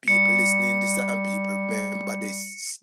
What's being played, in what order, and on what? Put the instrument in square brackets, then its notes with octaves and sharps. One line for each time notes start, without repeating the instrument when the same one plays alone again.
[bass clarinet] G3 [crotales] C#7